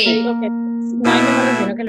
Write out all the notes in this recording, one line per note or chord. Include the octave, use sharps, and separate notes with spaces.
A#3
B2 E4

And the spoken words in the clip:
digo que no hay mejor desayuno que el